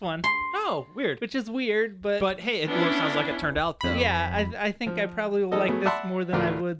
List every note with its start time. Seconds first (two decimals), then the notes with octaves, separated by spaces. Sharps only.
0.24 C6
2.67 B3 C#4 D4 E4
3.81 F2 B5
4.87 F3
5.52 F3 G#3 D#4 A4 D#5
5.68 F#3 A3 B3 G#4
5.85 D5 E5 F#5 A5 B5 C6
6.33 D2 A2 A3 F4 A#4 D5